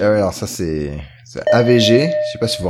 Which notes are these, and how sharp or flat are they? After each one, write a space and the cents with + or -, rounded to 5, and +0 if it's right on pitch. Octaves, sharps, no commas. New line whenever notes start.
D#5 -45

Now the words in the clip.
euh, alors ça c'est AVG. Je sais pas si vous vous